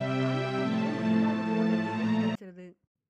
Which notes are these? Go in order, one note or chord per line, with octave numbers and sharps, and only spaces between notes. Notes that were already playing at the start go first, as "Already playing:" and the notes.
Already playing: C3 G3 E5 G5
A2 F3 A3 A5
A5
A#2 F3 A3 A#5